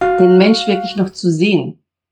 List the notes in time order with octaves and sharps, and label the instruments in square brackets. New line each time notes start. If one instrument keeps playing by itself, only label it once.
[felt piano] F#4 [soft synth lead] F5